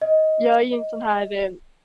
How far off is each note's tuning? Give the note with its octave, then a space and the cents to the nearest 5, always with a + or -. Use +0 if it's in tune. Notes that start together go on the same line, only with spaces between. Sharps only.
D#5 +15
D#5 +15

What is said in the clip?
Jag är ju en sån här, eh,